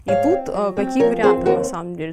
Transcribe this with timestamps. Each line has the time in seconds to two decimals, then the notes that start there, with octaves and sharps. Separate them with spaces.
0.08 G#2 C#5 F5
0.30 C4
0.54 F#3
0.77 C4
1.00 F3 A#4 C#5
1.23 C4 G#4 C5
1.46 D#2 F#4 A#4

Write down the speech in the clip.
И тут э, какие варианты на самом деле?